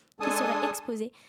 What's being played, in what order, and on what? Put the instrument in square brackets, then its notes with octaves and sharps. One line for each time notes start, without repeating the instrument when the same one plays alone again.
[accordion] G#3 D4 A4 G#5 A5 D#6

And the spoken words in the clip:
qui seraient exposés